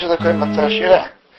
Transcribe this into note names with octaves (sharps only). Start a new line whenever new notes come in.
G#2 G#3 E5
A4